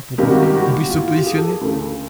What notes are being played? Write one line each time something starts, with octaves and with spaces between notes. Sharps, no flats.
C#2 C3 D#3 G3 A#3 G4
F#4
G4
F#4
F4
E4
F4
G4
G#4
A4
A#4
D2 C#3 E3 A3